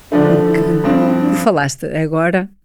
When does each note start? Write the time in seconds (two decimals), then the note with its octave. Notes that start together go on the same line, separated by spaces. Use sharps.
0.12 D3 F3 A3 D4
0.48 E4
0.84 G2 F3 C4 D4
1.02 E4
1.20 D4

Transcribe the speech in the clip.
porque tu falaste agora